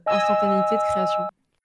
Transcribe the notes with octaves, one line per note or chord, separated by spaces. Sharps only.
D#5 G#5 E6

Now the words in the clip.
instantanéité de création?